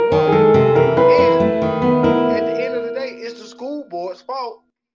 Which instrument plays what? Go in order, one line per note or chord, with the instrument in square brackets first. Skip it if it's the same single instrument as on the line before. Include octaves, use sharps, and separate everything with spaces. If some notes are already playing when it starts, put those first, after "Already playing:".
Already playing: [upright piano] A#4
[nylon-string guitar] D#3
[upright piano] G#4
[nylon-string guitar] G#3 [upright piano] A4
[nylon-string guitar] C3
[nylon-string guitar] E3 [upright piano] A#4
[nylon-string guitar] C4 [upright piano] B4
[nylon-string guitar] E4
A3
D#3
B3
[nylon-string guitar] E4 [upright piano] A#4